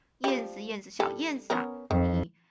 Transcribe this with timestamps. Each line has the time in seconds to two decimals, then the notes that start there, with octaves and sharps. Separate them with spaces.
0.24 F3 G3
1.00 G3 A4
1.50 B3 C#4 A#4
1.91 F2 D#3